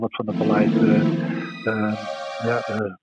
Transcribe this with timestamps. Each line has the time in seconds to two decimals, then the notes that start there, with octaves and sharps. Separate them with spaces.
0.25 D#3 F3 A3 A#3 C4 E4
1.30 D#6 B6
1.85 C#5 D#5 F5 G5 D6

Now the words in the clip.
wat van het beleid ja, uh,